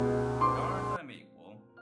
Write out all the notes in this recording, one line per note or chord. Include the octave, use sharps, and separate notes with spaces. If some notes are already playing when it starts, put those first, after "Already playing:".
Already playing: C#2 B2 G#3 B3
C6 D6